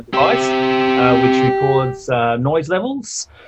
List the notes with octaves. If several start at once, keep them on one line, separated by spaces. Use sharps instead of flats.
C4 G4 E5